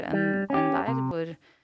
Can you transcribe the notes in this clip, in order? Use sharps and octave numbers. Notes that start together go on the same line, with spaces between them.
G3
C#4 G4
C3